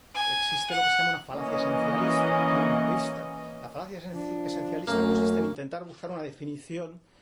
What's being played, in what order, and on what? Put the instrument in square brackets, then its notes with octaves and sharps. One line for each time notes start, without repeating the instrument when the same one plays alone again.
[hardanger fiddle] G#5
F#5
[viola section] E3 A#3 C#4 D#5
[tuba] F3 [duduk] D4
[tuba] F#2 [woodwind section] A3 [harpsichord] A#3 [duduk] C#4